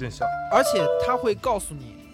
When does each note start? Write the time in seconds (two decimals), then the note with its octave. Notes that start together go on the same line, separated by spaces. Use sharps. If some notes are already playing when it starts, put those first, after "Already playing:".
0.22 F5
0.51 E5
0.66 D5
0.79 B4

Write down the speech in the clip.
点像，而且他会告诉你，